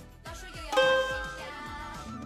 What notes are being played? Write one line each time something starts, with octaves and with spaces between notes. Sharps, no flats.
G#4 C5